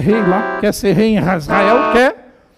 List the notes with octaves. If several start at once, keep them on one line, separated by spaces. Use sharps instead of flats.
F#3 C4 E4 G4
A3 D#4 F#4